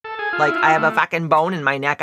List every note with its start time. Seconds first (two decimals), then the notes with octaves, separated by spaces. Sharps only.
0.04 A4
0.19 G#4
0.33 F4
0.48 E4
0.56 F4
0.62 E4
0.78 A3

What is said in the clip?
Like I have a fucking bone in my neck.